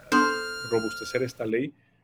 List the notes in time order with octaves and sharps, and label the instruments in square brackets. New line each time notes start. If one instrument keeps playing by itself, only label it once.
[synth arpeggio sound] B3 D4 [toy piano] A4 C6 D#6 [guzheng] C5 [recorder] F6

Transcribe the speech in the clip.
robustecer esta ley,